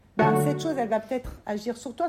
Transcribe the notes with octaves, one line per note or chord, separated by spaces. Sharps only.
D3 F#3 A3 F#4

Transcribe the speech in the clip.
ben cette chose elle va peut-être agir sur toi.